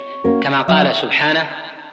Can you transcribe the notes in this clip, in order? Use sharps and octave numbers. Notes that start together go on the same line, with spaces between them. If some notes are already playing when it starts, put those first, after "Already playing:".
Already playing: C#5
A#3 C#4 F#4 A#4
F#3 E5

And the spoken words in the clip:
كما قال سبحانه